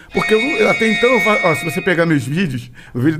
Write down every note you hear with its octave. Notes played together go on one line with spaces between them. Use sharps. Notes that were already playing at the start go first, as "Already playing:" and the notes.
F5 D#6 A#6 C#7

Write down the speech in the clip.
Porque eu, eu- até então, eu fa- ó, se você pegar meus vídeos, o vídeo